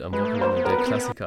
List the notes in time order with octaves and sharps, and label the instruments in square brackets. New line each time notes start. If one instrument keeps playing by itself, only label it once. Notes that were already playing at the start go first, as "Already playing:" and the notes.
[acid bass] G#3 [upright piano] B4
[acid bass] A3
A#3
[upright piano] C5
[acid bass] B3
[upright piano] A#4
B4
[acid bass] B3
C4
B3